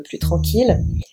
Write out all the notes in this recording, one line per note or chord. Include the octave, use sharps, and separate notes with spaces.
D#2
D1 A1 E2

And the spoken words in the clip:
plus tranquille.